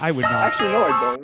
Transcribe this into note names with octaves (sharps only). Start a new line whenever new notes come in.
D#5 A5 E6 F6
G#4 C5
A5 C#6 E6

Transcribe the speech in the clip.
I would not. Actually, no, I don't.